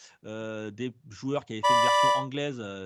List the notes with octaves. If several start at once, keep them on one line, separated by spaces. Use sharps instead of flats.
D5 B5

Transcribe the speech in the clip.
euh, des joueurs qui avaient fait une version anglaise